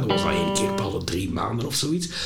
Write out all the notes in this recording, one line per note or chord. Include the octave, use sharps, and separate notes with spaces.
G3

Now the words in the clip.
Dat was dan één keer per alle drie maanden of zoiets.